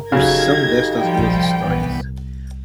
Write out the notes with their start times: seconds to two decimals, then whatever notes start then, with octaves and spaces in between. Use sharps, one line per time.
0.12 C#3 F#3 D#4 G4 A4 G#6 A#6
0.97 F3 G3 G5
1.58 G2 E3 B3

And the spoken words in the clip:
porção destas boas histórias.